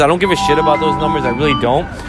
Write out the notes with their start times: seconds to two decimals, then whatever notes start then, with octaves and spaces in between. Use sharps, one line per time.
0.24 G3 B5
0.36 G5
0.49 E4 B5
0.62 B5
0.75 G3
1.00 E4
1.26 A3
1.43 D6
1.51 D4